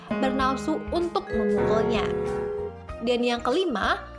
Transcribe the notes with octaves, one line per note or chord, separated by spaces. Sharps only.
G#3
G#4 B4
D2 B2 F#3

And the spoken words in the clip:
bernafsu untuk memukulnya. Dan yang kelima,